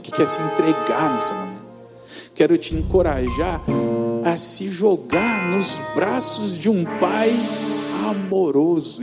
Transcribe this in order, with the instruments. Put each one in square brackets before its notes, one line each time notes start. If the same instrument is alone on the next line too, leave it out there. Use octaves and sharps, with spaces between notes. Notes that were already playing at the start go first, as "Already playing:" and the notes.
[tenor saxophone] D#4 [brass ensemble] G#4 A4
[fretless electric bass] D1 C2 F#2
[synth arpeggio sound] C6
[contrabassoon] A#2 [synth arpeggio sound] C#3 C6 [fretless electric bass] A3
[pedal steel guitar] C4 G4 A4 B4 F5
D#4
[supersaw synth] G#3 A3 D4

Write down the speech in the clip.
que quer se entregar nessa manhã. Quero te encorajar a se jogar nos braços de um Pai amoroso